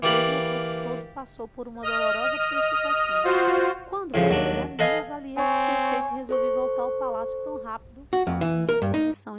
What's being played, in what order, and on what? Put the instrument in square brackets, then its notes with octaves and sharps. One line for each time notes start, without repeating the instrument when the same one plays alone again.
[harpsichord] E3 A#3 G4 D5 F5 B5
[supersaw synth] D#5 D#6 F6
F4 F#4 C5
[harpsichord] A2 C#3 F3
D#2 F#3 D4
A4 B4 D#5 F5 G#5
[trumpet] C4 [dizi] C#5 [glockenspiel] G#5 C#6
[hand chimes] A4 C5 C#6
[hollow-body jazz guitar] F#4
F2
E3
A#4
G2
D#4